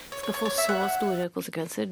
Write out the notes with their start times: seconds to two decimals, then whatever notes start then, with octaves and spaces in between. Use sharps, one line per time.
0.12 C#5
0.23 C#5
0.34 C#5
0.45 C#5
0.58 E5
0.69 F#5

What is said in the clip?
skal få så store konsekvenser.